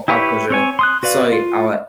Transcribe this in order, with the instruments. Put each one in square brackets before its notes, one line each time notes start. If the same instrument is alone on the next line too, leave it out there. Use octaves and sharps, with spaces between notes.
[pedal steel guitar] E4 G4 B4 C#5
C4 C#5 G#5
C6 D#6 F#6
F#4 B4 D5 F5
F4